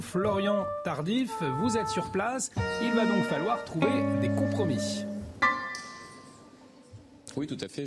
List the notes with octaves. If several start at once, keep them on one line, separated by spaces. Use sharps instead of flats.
D5
A4
F#3 A#4 D#5
A#3
D5 A5
G#2 G#3 C#4 D5
C6 D6 A6 B6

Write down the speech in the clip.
Florian Tardif, vous êtes sur place. Il va donc falloir trouver des compromis. Oui, tout à fait.